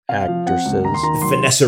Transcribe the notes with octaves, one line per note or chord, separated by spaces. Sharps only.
C3 F5
F3
C4 F#5
C#2
D#2 A#5
C6
D#3 A#5
F#3 C6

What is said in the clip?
actresses. Vanessa